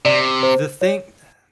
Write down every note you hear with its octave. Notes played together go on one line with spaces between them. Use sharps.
C3 D5
C5
C#5